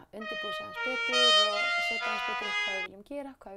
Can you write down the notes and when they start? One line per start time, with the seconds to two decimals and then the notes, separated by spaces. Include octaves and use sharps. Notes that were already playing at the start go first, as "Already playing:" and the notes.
0.21 D#5
0.76 A#4
1.12 D#5
1.52 F5
2.01 B3
2.41 G#4